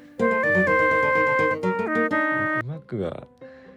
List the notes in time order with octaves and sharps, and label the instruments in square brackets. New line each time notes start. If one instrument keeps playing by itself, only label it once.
[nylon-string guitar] A#3 [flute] C5
[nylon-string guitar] A3
[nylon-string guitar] D#3 [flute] D5
[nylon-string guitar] F#3
[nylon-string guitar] D#3 [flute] C5
[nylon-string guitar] D#3
D#3
D3
D#3
D3
D#3
D#3
[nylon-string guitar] F#3 [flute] A#4
[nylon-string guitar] A3
[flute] D#4
[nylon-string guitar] A#3
[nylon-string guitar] D4 [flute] D#4